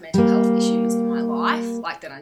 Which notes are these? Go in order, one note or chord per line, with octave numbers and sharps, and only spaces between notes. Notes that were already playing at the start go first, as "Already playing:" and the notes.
G3 A#3